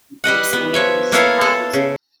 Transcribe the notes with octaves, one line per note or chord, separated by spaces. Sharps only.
G3 B4 D#5 F#5
B3
F3 C#5 E5
A#3 B3 E4 A4 C#5 F5
A4
C#3